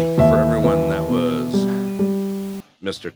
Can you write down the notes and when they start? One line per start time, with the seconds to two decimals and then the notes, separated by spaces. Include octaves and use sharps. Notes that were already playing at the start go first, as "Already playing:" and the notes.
Already playing: E3
0.18 D#2 E5
0.64 E3
1.08 B2
1.54 G3
1.99 G3